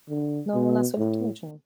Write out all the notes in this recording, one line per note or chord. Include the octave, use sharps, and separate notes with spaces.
D3
B2
A2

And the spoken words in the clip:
no, na solitude. Né?